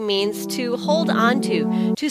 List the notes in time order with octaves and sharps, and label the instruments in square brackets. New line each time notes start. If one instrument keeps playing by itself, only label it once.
[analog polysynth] E3 G3
F#3 A3
F#3 A3